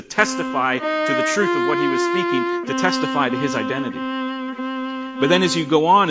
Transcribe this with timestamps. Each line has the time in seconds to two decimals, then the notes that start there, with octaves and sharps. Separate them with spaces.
0.17 C4
0.80 D#4
1.42 F4
2.67 C4
3.29 C4
3.93 C4
4.55 C4
5.17 C4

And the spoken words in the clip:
testify to the truth of what he was speaking, to testify to his identity. But then as you go on,